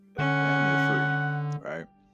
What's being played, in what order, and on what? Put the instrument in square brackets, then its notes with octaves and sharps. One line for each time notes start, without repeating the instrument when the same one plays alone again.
[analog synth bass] D3 [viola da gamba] C#4 [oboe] F#5